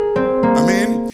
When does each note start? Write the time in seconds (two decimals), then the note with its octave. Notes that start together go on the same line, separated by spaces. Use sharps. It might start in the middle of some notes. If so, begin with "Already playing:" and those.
Already playing: G#4 A#4
0.16 C4
0.43 A#3